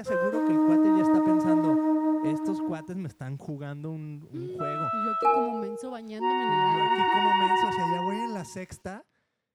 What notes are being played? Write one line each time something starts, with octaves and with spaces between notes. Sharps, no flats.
C5
D#4
E5
A#4 G#5
F#4 A#5